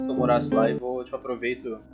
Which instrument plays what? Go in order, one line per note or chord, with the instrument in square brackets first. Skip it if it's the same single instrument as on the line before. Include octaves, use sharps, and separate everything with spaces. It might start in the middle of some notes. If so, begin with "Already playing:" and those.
Already playing: [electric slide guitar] C4
[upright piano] E2 D3 A3
[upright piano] D3 A3 [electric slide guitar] C4